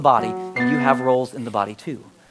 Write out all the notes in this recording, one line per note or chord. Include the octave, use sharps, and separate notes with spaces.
F#3
B3 A6 C7